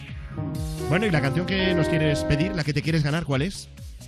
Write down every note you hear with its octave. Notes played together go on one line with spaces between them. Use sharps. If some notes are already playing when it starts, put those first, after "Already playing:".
D#3
F#4
A#2 C4
F1 D#4 F4 G4
C4